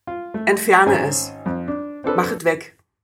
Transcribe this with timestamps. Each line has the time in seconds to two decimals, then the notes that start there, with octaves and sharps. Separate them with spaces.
0.07 F4
0.34 A3
0.86 G#1 C#4 C5 G#5 A#5
1.46 F2
1.68 D4
2.04 C4 D4 A4 B4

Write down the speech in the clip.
entferne es. Mach es weg.